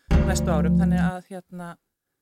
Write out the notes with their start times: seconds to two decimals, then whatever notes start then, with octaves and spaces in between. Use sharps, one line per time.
0.11 D2 F3